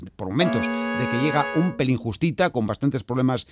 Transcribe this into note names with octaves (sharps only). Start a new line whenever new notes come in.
A#3 G#4 B4 C#5 E5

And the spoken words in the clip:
momentos de que llega un pelín justita, con bastantes problemas